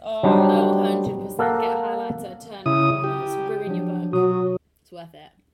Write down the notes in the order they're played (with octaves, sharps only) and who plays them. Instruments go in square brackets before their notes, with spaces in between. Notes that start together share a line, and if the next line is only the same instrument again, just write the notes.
[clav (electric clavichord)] F#3 G3 D4 D#4 G4 C5
A#3 A4 F5 F#5 A#5
[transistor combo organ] C#3 E4 D#6
G4
[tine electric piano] F3 F#3 D4
[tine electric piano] B2 F#4 D#6 [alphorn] F#3